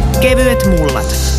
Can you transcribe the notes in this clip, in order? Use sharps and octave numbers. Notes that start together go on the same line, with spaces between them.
C5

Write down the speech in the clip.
Kevyet mullat.